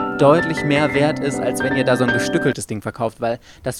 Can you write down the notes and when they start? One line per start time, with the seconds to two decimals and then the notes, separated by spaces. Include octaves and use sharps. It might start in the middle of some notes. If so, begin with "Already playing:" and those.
Already playing: C3 G3 B3 D4 A5 E6 F6
0.20 C3 F6
0.39 A6
0.57 G3 B3 D4 B6
0.76 C7
0.89 C7
0.94 C3 B6
1.32 G3 B3 D4
1.60 G6
1.71 C3 A6
2.08 G3 B3 D4 G6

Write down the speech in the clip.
deutlich mehr wert ist, als wenn ihr da so ein gestückeltes Ding verkauft, weil das